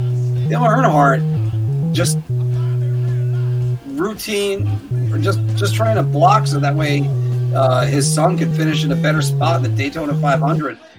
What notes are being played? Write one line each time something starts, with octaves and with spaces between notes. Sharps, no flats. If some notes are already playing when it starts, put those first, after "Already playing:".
Already playing: B2
D#3
A2
A2
C#3
E3
B2
D#3
B2
G#2
B2
A2
C#3
C#3
B2
C#3
D#3
E3
D#3
D#3
E3
D#3
C#3
B2
A2
D#3
D#3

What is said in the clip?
Dale Earnhardt just routine, just just trying to block so that way uh, his son could finish in a better spot in the Daytona 500,